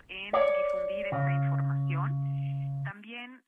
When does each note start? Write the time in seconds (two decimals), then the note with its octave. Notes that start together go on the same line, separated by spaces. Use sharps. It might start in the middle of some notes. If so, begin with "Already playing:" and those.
0.33 C#5 D5
1.12 C#3